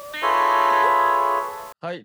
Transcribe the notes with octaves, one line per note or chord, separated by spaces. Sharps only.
F4 G#4 A4 B4 C#5 E5